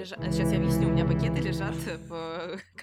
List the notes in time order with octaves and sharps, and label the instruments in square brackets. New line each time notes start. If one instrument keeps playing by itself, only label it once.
[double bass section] C#2 C3 E3